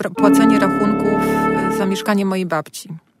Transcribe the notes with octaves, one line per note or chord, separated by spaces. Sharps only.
D1 C#4 A4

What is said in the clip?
płacenie rachunków y, za mieszkanie mojej babci.